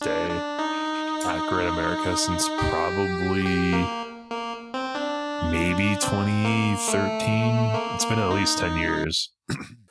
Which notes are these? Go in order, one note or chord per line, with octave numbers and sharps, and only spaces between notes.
D4
D4
D#4
G4
G4
A#3
A#3
C4
D4
C4
A#3
A3
A#3
A#3
D#4